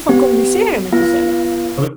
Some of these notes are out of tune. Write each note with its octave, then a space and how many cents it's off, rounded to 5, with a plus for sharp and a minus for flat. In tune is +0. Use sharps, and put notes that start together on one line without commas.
B3 +35 G4 -15
B3 -25 F4 -40 F5 +0